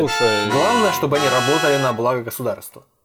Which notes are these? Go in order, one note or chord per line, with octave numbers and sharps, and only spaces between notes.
A4 F5 A5
F4 F#4 B5
F#4 E5 G#5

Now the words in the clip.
Ну, слушай, Главное, чтобы они работали на благо государства.